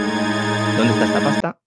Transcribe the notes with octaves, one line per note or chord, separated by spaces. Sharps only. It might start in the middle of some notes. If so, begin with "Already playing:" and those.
Already playing: A2 G#3 D#4 G#6 A6
A6
G#6